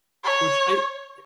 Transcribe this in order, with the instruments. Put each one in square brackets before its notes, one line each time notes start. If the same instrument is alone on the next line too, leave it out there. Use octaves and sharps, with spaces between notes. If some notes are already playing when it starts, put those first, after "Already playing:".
[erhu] C#5